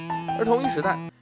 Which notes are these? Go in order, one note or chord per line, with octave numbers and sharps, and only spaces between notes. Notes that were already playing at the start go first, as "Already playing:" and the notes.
Already playing: E3
A5
G5
F#5
G5
B5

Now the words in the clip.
而同一时代，